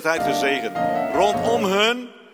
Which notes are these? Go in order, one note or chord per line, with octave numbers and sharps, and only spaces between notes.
D3 G3 A#3 D4 D#5 F5
D3 F3 A#3 C#4 D#5 F5
E5 F#5
D#5 F5
A#2 F3 G#3 B3 D4 C#5 D#5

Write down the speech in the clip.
tijd gezegend. Rondom hun